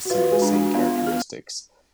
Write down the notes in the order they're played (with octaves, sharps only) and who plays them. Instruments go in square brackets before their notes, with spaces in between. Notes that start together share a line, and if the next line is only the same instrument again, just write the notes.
[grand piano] F#4
[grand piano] F4 [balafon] B4
[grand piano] F#4
G#3 G#4
[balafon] D4
[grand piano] F#4
[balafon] B3 [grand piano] F4
[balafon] G#4